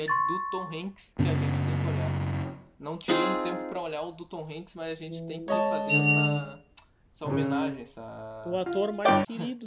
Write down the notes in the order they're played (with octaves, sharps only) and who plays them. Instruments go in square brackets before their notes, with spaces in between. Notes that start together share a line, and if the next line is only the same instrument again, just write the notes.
[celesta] C6 C#6 A6
[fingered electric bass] F#2 C#3 B3 D4
[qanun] C4 D#4 F4 G#4
[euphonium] E3
[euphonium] G#3 [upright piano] C#5 D#5 A5
[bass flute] D3 [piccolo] F7
[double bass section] C#3
[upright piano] F4
[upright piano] G2 C#5 [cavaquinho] D5 G5 D6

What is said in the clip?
é do Tom Hanks, que a gente tem que olhar. Não tivemos tempo pra olhar o do Tom Hanks, mas a gente tem que fazer essa essa homenagem, essa O ator mais querido